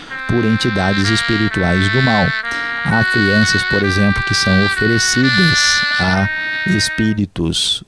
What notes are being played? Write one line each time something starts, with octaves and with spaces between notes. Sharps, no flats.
C4
A#3
A3
A#3
F#4
G4
F#4
D4
D#4